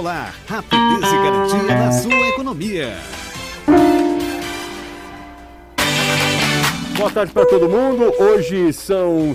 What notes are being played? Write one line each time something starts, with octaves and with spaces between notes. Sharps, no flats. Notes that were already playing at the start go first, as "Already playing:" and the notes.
A#3
G3
B2
C5
D4 D#4 F4
B4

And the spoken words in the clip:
Rapidez e garantia na sua economia. Boa tarde para todo mundo. Hoje são